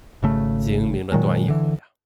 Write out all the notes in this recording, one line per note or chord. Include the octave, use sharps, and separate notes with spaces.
G#1 C#3 A3
A#2 D#3 F#3 G#3
D3 E3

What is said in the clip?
精明的段义和呀。